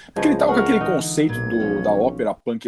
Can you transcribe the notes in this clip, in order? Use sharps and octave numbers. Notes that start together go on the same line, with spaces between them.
C#2 F3 G#3 B3 C#6 G#6
G#4 A#4 B4 C#5 F#5 C#6
D3 E3 D#4
B1 A#2 G#6
F3 C#4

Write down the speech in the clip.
Porque ele tava com aquele conceito do, da ópera punk